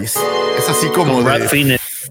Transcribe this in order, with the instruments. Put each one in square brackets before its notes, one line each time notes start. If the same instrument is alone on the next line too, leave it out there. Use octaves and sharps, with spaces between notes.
[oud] D3 [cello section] A#3 F#4 D#5 [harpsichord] G#4 [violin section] B4 C6